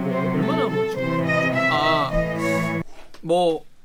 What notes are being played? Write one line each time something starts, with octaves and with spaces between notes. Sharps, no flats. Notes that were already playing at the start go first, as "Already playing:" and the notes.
Already playing: C3 F#3
C5
A4
A4
C3 E3 C5
D#5
E5
E5
A2 E3 D#5
C#5